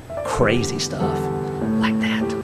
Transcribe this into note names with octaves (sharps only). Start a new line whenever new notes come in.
E5
D5
C5
A4
E2 D3 G3 G4
E2 D3 G3 A4
A2 A3
A2 A3 G4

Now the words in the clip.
crazy stuff like that.